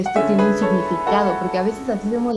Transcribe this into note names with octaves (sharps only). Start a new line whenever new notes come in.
F#5
D3 A3 C#4 E5 G#5
G#4 B4
A4 C#5
F#4 A4
F#4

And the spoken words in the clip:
esto tiene un significado, porque a veces así somos